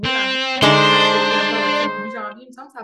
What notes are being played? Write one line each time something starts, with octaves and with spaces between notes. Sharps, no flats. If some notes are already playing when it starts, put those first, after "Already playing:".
C4
D3 G#3 D4 D#4 C5